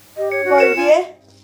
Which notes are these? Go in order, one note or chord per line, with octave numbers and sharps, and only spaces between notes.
G4 D#5
C#5 C#7
F#4
A#4 C#7 E7
F4 G#5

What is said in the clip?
Bollier